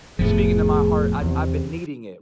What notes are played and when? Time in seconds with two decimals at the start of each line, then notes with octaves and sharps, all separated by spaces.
0.19 F1 A2 F3 B3 G#4
1.21 E2 C3